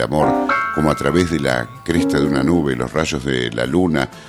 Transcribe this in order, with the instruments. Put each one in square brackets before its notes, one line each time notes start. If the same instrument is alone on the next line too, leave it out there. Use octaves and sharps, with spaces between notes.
[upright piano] C4 D4 G4 F5 F#5 A#5
C#6 E6 F6 G6 C7 C#7
C#4 A#4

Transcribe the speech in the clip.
amor, como a través de la cresta de una nube los rayos de la luna,